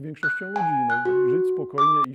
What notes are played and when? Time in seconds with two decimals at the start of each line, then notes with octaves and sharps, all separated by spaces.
0.23 F#6
0.56 G#5
0.90 F#6
1.05 F#4
1.78 D6